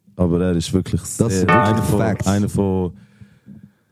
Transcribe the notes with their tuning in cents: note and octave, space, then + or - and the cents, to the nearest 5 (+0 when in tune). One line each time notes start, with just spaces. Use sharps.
F#4 +0 A4 +0 D#5 -45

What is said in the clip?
Aber er ist wirklich sehr sind wirklich einer, von, einer von